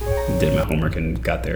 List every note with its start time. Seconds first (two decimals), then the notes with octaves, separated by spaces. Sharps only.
0.01 G#4
0.06 C#5
0.12 G5
0.17 A#5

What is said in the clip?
did my homework and got there.